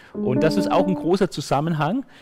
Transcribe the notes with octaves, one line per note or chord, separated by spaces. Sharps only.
G#3
D4
D4
D4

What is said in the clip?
Und das ist auch ein großer Zusammenhang,